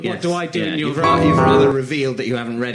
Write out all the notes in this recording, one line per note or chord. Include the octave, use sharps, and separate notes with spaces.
E2 G2 E4 F4 C#6
C3 G#4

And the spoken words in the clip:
What do I do in your you've, ra- you've rather revealed that you haven't read